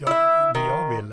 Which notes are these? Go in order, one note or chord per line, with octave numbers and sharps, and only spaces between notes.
E4 E5
D#3